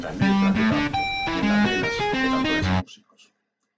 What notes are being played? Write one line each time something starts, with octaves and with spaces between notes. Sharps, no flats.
G3
A2
D3
G5
E3
G#3
F#4
A#4
G#4
C4
D#4
F#2